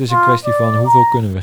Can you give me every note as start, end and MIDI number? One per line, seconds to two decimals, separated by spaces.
0.11 0.31 65
0.45 0.81 74
0.86 1.15 82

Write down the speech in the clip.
is een kwestie van hoeveel kunnen we